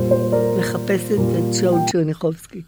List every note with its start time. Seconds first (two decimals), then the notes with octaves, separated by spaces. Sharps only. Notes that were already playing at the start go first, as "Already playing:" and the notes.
Already playing: A#2 G3 C5
0.11 C5
0.32 A#4 D5
1.17 A#2 G3
1.72 G5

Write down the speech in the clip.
מחפשת את שאול צ'רניחובסקי,